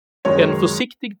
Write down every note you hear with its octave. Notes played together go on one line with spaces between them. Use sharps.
F#2 D#3 G#3 C#5